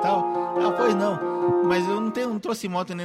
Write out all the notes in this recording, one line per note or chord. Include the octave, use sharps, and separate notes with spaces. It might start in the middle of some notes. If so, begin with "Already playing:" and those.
Already playing: F3 G#4 G#5
A#3
F3
F3 D5
D#5
F5
D#4 G4 G5
A#3
F3
F3
D#4
D#4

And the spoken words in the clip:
tal? Ah, pois não. Mas eu não, tenho, não trouxe moto nem.